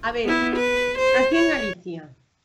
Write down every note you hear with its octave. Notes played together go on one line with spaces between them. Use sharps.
B3 E4
B4
C5
C#5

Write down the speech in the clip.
A ver, nací en Galicia.